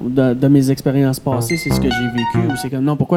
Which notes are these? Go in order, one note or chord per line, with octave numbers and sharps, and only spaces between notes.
A#2
C7
C2
F#5
A#5
A#2
F#5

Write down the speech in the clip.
De, de mes expériences passées, c'est ce que j'ai vécu, où c'est comme, non, pourquoi